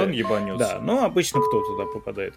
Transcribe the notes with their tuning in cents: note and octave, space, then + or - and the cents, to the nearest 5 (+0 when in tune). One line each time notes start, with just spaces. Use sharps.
E5 -30 C6 +25
A4 -35 B5 +10